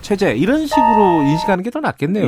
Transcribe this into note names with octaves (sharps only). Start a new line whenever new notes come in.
D#5 A5 A#5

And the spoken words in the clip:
체제 이런 식으로 인식하는 게 더 낫겠네요.